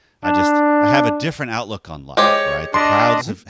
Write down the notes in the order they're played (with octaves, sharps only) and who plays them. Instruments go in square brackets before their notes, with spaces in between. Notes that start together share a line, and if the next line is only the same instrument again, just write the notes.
[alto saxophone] D4
[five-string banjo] G#3 G4 C5 [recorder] C#5
[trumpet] D4 [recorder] D#5 [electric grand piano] C6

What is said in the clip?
I just I have a different outlook on life, right? The clouds mm-hmm.